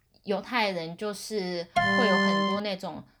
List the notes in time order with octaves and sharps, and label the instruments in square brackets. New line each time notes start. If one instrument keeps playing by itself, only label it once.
[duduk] G3 [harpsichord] F5 [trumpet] C6 [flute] A6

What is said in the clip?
犹太人就是会有很多那种